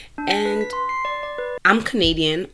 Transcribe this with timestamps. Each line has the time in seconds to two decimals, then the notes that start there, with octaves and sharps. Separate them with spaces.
0.18 D4
0.31 B6
0.45 B4
0.61 B6
0.73 C6
0.89 C7
1.05 D5
1.23 D5
1.38 B4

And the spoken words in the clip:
and I'm Canadian.